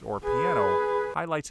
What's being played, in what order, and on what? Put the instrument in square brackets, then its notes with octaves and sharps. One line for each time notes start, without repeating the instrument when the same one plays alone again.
[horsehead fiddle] G#4 B4